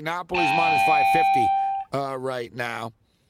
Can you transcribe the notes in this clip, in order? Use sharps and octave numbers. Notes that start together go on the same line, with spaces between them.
G5 A5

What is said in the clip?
Napoli's minus 550 uh, right now.